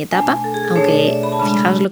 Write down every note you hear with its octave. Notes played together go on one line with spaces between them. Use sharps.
B2 A3 D4 G#5
A4
G#4
A4
B2 A3 D4 C#5
D5
E5
B5
A5
C#3 G#3 D4 B5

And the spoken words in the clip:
etapa, aunque fijaos lo